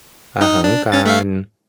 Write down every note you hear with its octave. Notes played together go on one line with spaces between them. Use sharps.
D#4 D#5
D4
C#4 A6
A3 E5 F5